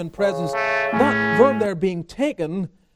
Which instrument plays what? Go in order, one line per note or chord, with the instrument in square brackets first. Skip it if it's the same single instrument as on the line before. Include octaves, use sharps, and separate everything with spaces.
[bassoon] C#3
[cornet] A3
[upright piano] A2 [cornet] C#4 [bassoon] G#4